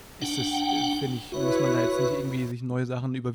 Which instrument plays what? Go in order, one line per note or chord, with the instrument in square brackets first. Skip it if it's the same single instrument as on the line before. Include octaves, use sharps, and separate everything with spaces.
[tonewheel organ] D4 F#5 G5
[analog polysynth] E4 B4 C#5 [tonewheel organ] F#4